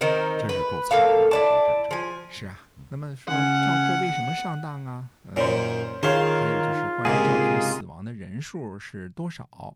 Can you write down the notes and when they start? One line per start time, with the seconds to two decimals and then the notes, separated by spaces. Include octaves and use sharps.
0.01 D#3 C4 D#4 A#4
0.49 B4
0.91 A2 A#3 A4 F5
1.31 E4 D5 A5
1.91 F3 G#5
3.28 C#3 C#4 F#5
5.36 F#2 A#2 D#3 C#4 C5
6.03 D#3 F4 G#4 C5 C#5 F5
7.05 C#2 G#2 C3 A#3 G#4